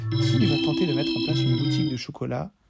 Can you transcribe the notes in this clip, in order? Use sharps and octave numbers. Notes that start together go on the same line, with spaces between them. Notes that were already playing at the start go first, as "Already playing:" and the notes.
Already playing: A2
C3 E4
C4 E4
C4
C4
C3 E4
C3 D#4